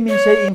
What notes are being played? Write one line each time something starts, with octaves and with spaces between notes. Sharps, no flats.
C#5